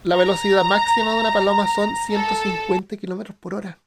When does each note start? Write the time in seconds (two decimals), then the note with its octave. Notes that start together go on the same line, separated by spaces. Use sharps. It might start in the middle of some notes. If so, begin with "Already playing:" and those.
0.13 A#5
2.12 A4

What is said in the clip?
La velocidad máxima de una paloma son 150 kilómetros por hora.